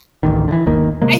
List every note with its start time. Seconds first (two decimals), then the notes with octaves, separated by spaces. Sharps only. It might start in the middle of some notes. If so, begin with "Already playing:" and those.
0.23 D1 A1 D#3
0.48 D3 E3
0.66 G1 D#2 D#3 A#3
1.02 C3 G#3 A#3